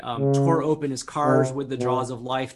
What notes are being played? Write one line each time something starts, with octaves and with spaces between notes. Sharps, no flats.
C#3
C3
B2